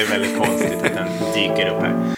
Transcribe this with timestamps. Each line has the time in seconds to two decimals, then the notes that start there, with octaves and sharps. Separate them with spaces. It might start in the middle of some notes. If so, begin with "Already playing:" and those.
0.07 A#3 D4 A4 D5
0.35 A#3 D4 A4 D5
0.63 F3 A3 E4
0.91 F3 A3 E4
1.20 E3 A3 E4 G4 C#5
1.48 E3 A3 E4 G4 C#5
1.76 A#2 F3 C#4 G4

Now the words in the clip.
är väldigt konstigt att den dyker upp här.